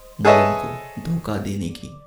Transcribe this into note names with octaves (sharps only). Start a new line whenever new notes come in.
G#4 A4 B4 C#5 D#5 E5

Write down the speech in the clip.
मुलिन को धोखा देने की